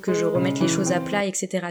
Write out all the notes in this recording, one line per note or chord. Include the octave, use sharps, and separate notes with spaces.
G#3
C#3
E3
C4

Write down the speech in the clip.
que je remette les choses à plat, etc.